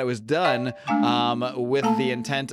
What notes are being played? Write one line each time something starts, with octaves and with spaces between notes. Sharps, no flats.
D5 E5 G5 C#6
G#3 A3 D4 F5 G#5 D6
A3 A#3 A4 A5 A#5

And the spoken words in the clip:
it was done um, with the intent